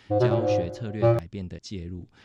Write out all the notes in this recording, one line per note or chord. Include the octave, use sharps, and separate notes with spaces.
G#2
B2
A#2
G#2
A#2